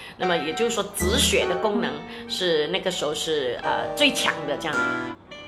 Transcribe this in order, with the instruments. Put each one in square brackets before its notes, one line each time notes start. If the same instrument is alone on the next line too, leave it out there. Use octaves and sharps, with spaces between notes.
[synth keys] F#5 E6 G6 A#6 C7 D7
D#2 F3 G#3 B6
F#4 A4 D#5 G5 C#6 F#6
A#3
[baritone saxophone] D#3 [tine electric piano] D5 D#5 G5
[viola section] E3
[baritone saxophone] B2 [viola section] D4 E4 F4 [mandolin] F6